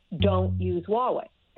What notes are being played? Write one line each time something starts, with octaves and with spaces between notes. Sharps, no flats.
F#2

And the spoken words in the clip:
Don't use Huawei.